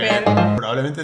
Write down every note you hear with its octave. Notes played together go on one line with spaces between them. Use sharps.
G#3
G#2 G#3
F3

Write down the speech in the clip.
pero- Probablemente